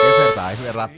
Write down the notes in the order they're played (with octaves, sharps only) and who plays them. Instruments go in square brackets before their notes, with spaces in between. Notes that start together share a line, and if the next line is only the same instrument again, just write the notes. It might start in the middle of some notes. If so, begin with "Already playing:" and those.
Already playing: [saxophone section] A4 C#5